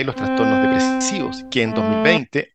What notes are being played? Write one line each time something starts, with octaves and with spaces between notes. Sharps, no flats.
C4
A3